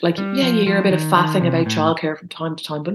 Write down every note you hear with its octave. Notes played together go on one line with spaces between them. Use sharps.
G3
F3
F3
D#3
D#3
C3
A2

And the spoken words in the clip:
Like, yeah, you hear a bit of faffing about childcare from time to time, but